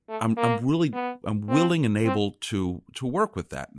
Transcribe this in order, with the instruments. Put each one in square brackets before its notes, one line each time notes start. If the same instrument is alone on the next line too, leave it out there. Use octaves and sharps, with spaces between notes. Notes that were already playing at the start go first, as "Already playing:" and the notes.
[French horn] A3
A#3
B3
C4
C4